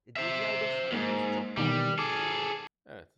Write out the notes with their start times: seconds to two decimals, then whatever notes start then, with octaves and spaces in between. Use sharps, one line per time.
0.16 C5 E5
0.92 E2 G#2 A#3
1.57 B2 D#3 E3 G3
1.99 G#4 A4 D6